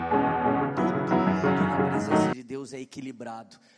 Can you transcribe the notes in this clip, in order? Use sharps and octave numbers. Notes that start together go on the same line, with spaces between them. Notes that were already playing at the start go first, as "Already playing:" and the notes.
Already playing: E2
B2 G#3 C#4
E2
B2 G#3 C#4
C#3
F#3 B3 E4
C#3
F#3 B3 E4
F#2
C#3 F#3 C#4
F#2
C#3 F#3 C#4
G#2
D#3 F#3 A3 D#4